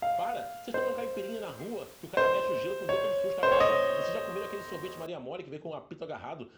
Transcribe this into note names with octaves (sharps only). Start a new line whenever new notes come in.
F5
C5
C5
C#5
C5
C#5
D#5